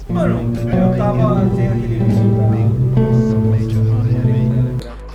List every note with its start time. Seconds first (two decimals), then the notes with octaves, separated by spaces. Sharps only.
0.09 A#2 F3
0.25 A#2
0.41 A#2
0.57 A#2
0.73 B2 F#3
0.89 B2
1.04 B2
1.19 B2 F3
1.28 F#3
1.37 A#2 G3
1.52 A#2
1.69 A#2
1.84 A#2
2.00 A2 G3
2.09 G#3
2.16 A2 G3
2.32 A2
2.49 A2
2.65 B2
2.81 B2
2.97 B2 A3
3.12 B2
3.29 A2
3.44 A2
3.61 A2
3.76 A2
3.92 B2
4.08 B2
4.24 B2 A3
4.40 B2
4.56 B2